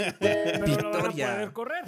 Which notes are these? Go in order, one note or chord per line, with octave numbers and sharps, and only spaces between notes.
E4 G#4 D#5 E5